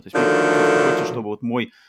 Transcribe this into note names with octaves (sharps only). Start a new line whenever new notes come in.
D3 D#3 F3 F#3 A3 D4